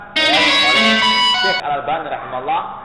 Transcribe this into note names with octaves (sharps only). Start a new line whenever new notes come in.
D#4
D4 B4
C#5
A3
B5
F#5